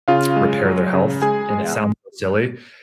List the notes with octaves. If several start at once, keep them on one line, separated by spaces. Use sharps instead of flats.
C#3 F4 F5
G#3
F#3
C#3
G#3 G#4 G#5
G#3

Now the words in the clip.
repair their health, and yeah. it sounds silly,